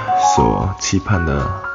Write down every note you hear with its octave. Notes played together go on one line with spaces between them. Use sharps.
F#5
G#5
A#5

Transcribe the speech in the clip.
所期盼的